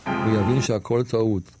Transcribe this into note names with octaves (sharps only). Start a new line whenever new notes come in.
F2 C3 F3 G#3 G5
A5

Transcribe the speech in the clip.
הוא יבין שהכל טעות,